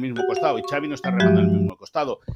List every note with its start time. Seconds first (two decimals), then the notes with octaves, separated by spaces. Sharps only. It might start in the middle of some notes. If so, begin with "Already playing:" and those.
0.16 F#4 G4 F#5
0.36 F5
0.64 C#6
1.04 F#3
1.20 G2 F3 G#3 F#4 G4 E5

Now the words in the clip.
mismo costado y Xavi no está remando en el mismo costado.